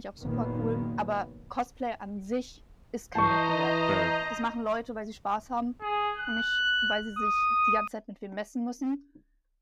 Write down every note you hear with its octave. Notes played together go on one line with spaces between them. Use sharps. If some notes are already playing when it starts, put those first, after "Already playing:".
F#1 A#2 D#3 F#3 A#3 B3
E3 C5 D#5 A5 A#5 C#6
G#4
F#6
D#6